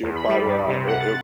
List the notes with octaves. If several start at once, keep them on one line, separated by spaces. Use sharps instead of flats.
E2
B5
G3
G2
C3
F#5
A6